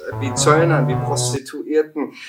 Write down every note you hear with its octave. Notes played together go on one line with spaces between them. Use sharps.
A2
B2
C#3
D3
B2